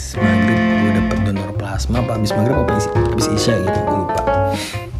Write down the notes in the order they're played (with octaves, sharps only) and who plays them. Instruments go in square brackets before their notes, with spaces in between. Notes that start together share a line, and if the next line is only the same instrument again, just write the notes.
[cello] F3 A3
[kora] G3
B4
G#4
A#2
D#3
C#5
G#3
D4
A3
C#4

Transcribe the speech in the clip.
maghrib gue dapet donor plasma apa habis maghrib apa habis isya gitu gue lupa.